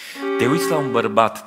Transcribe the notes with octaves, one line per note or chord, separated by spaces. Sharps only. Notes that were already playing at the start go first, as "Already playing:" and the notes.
C#4 G4